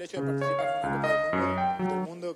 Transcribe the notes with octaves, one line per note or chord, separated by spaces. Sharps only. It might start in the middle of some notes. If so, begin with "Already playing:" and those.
C#3
C#5
F5
C#2
D#5
F#2
G5
F#3